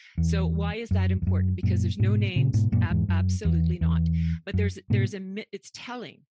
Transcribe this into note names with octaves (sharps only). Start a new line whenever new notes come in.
E2
F#2
E2
F#2
F#2 A#2
G#2 B2
A#2 C#3
G#2 B2
F#2 A#2
E2 G#2
F#2
E2
E2
F#2
G#2 B2